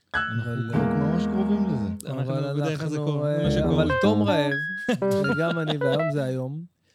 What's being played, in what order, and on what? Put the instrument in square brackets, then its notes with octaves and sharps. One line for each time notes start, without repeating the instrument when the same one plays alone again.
[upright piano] E6 F#6 G#6
[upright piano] E2 A#3 [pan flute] G#3
[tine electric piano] C#2
E2
C5
G#2
D4
G#6
G3
F6
B4
E5